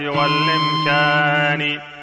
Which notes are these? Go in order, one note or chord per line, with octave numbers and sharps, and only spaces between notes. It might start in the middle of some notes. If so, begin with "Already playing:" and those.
D#3 C6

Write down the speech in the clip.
والإمكان.